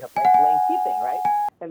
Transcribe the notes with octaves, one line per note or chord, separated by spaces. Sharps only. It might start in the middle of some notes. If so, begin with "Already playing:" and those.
G#5
F#5
G#5
G#5